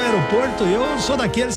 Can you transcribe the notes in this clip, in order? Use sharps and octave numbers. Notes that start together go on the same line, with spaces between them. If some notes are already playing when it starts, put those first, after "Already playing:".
Already playing: A2 F3 G#3 C4 A4 B4
A#4 C5
D#3 G3 A#3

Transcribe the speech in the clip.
aeroporto. Eu sou daqueles